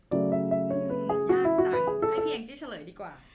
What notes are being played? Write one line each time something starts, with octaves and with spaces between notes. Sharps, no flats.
C#3 F#3 A3 D5
E5
E5
C#5
B4
G#4
F#4
E4
F#4
B4
G#4
A4
A4